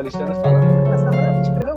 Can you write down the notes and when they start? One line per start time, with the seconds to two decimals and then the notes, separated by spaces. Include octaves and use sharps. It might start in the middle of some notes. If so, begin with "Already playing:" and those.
0.13 F#3
0.44 C#3
0.62 F3
0.85 A3
1.13 F5